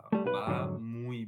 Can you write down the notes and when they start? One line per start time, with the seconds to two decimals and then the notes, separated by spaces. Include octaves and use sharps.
0.12 G3 A3
0.24 B1 B4
0.47 F2 G#2 D3 F#3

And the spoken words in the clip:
va muy,